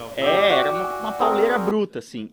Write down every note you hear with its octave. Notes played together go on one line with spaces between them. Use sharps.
G4 D5 E5
F#4
G#5
C4 G#4 A#4